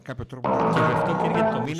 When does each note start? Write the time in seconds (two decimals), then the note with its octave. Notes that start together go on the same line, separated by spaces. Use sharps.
0.44 C2
0.60 A1
0.76 D#3
0.94 B1
1.20 A1
1.34 A3